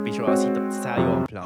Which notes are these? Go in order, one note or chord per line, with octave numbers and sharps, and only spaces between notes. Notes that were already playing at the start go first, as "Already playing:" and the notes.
Already playing: G#3 C#4 G#4
G#3 C4 F#4 C#5
F2 C3 F#3